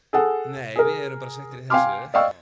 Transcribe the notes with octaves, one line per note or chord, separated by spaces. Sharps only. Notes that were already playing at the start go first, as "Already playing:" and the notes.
G#4 A4 F#5
G#4 A#4
F5 G5 G#5 C6 D6 F6
D5 D#5 F5 G5 C#6 E6